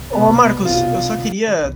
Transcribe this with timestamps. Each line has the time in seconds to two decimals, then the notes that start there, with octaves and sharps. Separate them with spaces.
0.13 C2 B2 B3
0.65 C2 B2 F4